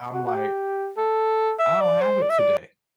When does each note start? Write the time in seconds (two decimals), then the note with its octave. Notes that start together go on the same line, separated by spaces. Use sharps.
0.14 F#4
0.27 F#4
0.34 G4
0.97 A4
1.59 E5
1.81 D5
2.01 C5
2.22 D5
2.30 E5
2.39 D5